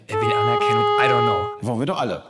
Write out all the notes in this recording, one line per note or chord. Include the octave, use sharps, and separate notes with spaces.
A4
G#4
G#4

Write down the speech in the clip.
Er will Anerkennung. I don't know. Wollen wir doch alle.